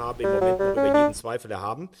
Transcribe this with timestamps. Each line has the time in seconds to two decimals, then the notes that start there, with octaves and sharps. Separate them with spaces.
0.24 G3
0.41 F#3
0.59 G3
0.77 C#4
0.94 D4